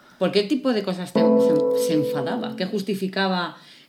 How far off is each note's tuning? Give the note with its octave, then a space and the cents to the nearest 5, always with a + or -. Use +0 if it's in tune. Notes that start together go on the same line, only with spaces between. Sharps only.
A3 +0 C4 +30 B4 +0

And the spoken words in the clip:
¿Por qué tipo de cosas te- se, se enfadaba? ¿Qué justificaba?